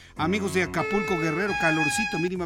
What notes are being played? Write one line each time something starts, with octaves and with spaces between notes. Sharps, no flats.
F#2
A4
G#5